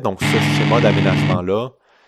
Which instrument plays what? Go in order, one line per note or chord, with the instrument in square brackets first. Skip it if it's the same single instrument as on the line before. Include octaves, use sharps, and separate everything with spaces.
[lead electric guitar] G#2 D3